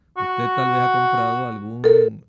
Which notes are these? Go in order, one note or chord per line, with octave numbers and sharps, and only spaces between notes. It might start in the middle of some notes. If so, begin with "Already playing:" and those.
F#4
A4 A#4